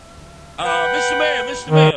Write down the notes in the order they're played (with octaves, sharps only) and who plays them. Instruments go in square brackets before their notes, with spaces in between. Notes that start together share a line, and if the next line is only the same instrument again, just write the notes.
[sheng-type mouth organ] B4 F#5 G5
[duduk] D#3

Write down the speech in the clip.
Uh, Mr. Mayor, Mr. Mayor.